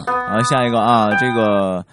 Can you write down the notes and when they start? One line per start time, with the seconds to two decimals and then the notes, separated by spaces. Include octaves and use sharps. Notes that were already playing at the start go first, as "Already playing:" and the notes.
0.07 B3
1.11 G5